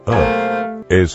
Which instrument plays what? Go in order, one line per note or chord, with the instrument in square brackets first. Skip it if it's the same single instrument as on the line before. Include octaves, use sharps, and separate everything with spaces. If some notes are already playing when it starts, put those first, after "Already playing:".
[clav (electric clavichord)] B1 A#3 G#5 [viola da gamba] A3 [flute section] C5 [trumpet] F5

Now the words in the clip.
earth is